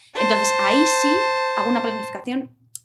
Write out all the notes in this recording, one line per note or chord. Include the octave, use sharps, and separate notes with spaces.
C5 A5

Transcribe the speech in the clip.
entonces ahí sí hago una planificación